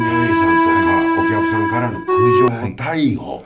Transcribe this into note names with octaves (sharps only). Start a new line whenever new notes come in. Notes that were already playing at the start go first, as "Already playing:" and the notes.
Already playing: E4
F#4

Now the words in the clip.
組合員さんとか、はい、お客さんからの苦情対応。